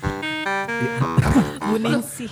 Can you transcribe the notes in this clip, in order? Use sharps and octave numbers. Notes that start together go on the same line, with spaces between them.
G2
D#4
G3
A#3
E2
D2
D#2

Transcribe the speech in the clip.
Iya, apa, Bu Ningsih.